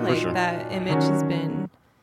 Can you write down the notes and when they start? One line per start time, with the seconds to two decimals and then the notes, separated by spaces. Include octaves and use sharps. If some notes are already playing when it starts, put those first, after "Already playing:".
Already playing: A#2 F3 D#4 F#4
0.89 D#3 F#3 C#4 F#4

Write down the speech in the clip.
for like sure. that image has been